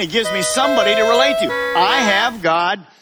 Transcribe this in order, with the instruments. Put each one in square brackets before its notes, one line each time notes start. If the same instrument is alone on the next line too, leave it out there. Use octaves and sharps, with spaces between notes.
[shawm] B4 [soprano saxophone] D#5
[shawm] C5 [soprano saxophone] E5
[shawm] C#4 [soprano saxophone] B4
[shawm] E4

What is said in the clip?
it gives me somebody to relate to. I have God